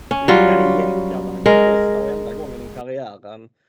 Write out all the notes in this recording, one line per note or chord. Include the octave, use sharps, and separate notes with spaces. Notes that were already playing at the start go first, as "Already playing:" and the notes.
C#4
F#3 G3 F4
G#3 A#4